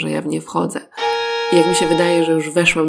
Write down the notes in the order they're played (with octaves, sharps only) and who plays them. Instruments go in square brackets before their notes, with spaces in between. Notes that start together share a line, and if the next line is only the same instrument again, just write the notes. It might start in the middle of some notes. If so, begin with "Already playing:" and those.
[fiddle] A#4 G#5